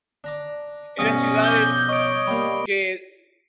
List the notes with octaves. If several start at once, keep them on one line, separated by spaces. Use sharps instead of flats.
D4 A#5 D6
G2 B2 F3 C#4 D#6 A#6
D6 G6 G7
C#5 D#5 C#6 D7
G3 A#3 B5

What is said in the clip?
Eran ciudades que